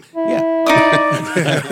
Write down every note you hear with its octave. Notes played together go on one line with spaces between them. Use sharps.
E4
D#4 D5 D6 D#6